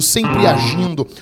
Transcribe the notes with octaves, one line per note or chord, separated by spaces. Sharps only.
D3
C3
A#2